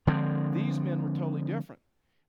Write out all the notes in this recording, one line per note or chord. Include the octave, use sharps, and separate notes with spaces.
D3 F3 G#3 C4